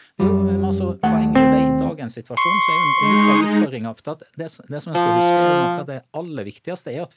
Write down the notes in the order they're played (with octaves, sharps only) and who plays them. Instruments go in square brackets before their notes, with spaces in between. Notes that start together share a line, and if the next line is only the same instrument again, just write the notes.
[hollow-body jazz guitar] F#2 G3
D#2 A3 F#5
[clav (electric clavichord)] C4
[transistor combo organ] C6 C#6
[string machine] G#3 D#4
[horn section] F3